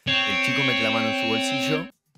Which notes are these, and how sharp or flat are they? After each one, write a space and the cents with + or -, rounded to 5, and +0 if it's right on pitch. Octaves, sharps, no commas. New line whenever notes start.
C4 +0 C#5 +0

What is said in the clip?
el chico mete la mano en su bolsillo,